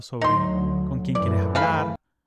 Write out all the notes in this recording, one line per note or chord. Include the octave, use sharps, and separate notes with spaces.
D2 F#3 D#4 C6
F#2 E3 A3 D5
C#3 F5 B5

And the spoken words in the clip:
sobre con quién quieres hablar.